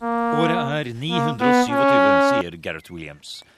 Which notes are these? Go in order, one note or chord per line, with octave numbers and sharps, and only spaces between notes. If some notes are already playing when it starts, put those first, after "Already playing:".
Already playing: A#3
A#3
B3
C#4